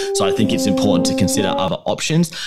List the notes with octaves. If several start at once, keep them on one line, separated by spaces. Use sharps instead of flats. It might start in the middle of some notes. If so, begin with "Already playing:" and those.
Already playing: G4
F2 E3 G3 C4
A#2 F3 G#3
A#2 G3 C#4